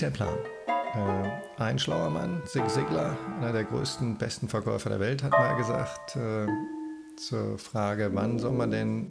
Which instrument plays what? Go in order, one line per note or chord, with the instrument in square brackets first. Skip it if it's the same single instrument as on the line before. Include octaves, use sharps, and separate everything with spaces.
[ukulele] A4 C5 A#5
D#5
D#4 C#5 F5 B5
D#5 F5
F4 G#4 G#5
D5
[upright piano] B4
C2 A4 G5
[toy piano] D5 E5 A5 C6 D6 D#6
D#4
[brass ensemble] A1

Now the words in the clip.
der Plan? Äh, ein schlauer Mann, Zig Ziglar, einer der größten, besten Verkäufer der Welt, hat mal gesagt äh, zur Frage, wann soll man denn